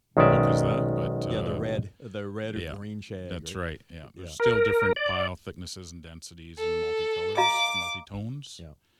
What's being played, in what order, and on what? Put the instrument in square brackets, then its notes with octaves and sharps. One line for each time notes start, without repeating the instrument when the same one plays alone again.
[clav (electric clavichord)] B1 D#3 G#3 C#4 D5 E5
[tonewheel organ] A#4
D5
[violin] A4
[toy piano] D#5 F5 A#5 [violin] D6